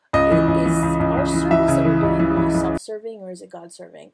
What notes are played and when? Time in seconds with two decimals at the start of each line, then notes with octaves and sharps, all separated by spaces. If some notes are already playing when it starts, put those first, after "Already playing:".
0.13 C#2 D#5
0.31 E3
0.48 C#2
0.66 E3
0.83 C#2
1.00 C#2
1.17 C#2
1.34 E3
1.51 E3 E5
1.68 C#3
1.85 E3
2.03 C#2
2.19 E3
2.37 E3
2.54 E3